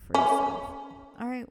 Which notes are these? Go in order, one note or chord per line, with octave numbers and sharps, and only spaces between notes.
C#4